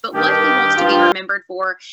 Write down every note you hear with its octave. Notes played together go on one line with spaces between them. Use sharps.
G2 D#3 G4
G2 F3 F4